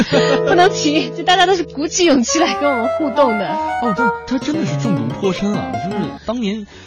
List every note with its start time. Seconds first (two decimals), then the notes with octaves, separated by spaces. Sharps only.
0.12 E3 F4 A4 B4 D#5
2.28 C#5
2.46 G4
2.63 F5
2.83 E5
2.99 G3
3.15 D4
3.28 F5
3.47 D#4
3.68 F#5
3.84 D#5
3.97 A#4
4.41 C4
4.54 G3
4.67 C#3
4.85 C#4
4.96 D3
5.10 G#2
5.24 C5
5.39 E5
5.54 C4
5.73 F5
5.91 G#3
6.03 C#4